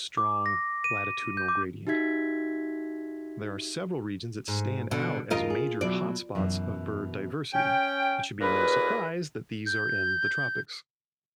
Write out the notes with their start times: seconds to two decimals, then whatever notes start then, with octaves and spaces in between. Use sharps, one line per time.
0.17 D6
0.46 A#6
0.84 D#7
1.37 G6
1.48 D6
1.87 D#4 F#4 G4 E5 G#6 B6
4.48 G#2
4.91 B2 D3
5.30 E2 A2 C#3 F4 A#4 D#5
5.50 G#4
5.81 B2 F#3 E4 D5
6.35 F#2 B2 E3
7.53 C#4 G5
8.41 D#2 A#2 G#4 A#4 B4
9.66 G6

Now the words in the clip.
strong latitudinal gradient. There are several regions that stand out as major hotspots of bird diversity. It should be no surprise that these are in the tropics.